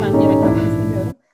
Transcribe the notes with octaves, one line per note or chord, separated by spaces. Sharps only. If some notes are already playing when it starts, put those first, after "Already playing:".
Already playing: A#1 G#2 D#3 G#3 G4 A4
C#4 D#4
A#1 G#2 E3 D4 E4